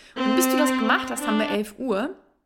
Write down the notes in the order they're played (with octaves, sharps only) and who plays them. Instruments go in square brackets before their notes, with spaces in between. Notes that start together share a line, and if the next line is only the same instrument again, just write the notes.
[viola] C4
D4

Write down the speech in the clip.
Und bis du das gemacht hast, haben wir 11 Uhr.